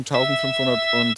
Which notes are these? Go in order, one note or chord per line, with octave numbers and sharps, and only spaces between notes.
E5 E6